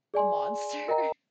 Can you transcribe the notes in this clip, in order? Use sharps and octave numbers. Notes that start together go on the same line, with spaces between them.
G#4 D5 G#5 C6
A#4 D#5 G5 A#5